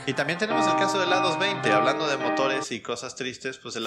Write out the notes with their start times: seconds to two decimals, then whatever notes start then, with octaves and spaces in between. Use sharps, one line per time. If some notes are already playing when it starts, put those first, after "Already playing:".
Already playing: C3 F4
0.12 F3
0.31 F3
0.50 C3 D#4 G4
0.69 C3
0.88 G3
1.06 C3 D#4 G4
1.26 C3
1.45 C3
1.54 F4
1.64 D3 D#4 G4
1.82 G#3
2.01 G#3
2.20 G#3 D#4 G4
2.39 D3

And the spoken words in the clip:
Y también tenemos el caso del A220, hablando de motores y cosas tristes, pues el